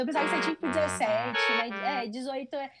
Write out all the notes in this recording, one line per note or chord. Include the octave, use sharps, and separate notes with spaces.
F#3 G#3 A#3
F#2
A#2
A4 A#4 C#5 F#5 G#5 C#6
G3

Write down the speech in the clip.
Eu pensava que você tinha tipo 17, mas é, 18 é.